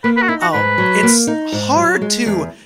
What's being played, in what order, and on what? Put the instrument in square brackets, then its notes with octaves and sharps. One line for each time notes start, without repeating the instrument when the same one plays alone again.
[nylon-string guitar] A#3 [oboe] B4
[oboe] B4
F#4
[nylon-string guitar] D#4 [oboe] E4
[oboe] F#4
[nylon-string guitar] G#2 [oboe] B4
[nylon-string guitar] F#3
A#3
D#4
G#2
F#3
G#3
E2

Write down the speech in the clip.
Uh, it's hard to